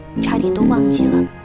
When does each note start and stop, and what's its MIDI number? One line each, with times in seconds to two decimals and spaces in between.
0.15 0.27 33
0.30 0.40 30
0.43 0.54 54
0.60 0.74 26
0.76 0.94 49
0.98 1.10 36
1.11 1.21 41